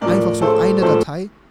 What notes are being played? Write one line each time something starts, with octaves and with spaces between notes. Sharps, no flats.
A2 F3 A#4 D5
A4 C5
A2 F3 A4 C5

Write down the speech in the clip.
Einfach so eine Datei,